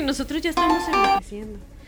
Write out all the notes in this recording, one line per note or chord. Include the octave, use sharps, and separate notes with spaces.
F4
A5
G4
G5